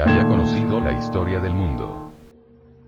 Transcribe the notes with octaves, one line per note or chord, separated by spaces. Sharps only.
A#2 D#3 A3 G#6 E7